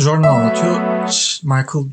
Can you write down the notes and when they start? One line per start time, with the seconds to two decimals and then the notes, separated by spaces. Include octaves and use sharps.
0.23 F#3 A3 B3 E5